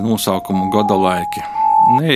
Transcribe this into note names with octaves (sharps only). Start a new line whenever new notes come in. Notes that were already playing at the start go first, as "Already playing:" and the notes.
Already playing: F5
F5
G#5
G#5
G5
G#5
A5
G#5
A5